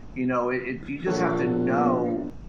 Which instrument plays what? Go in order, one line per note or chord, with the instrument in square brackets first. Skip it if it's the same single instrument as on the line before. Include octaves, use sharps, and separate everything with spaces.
[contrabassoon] A#1 [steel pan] A4 C#5 F#5
[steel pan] A#3 B3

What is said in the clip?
you know, it, it, you just have to know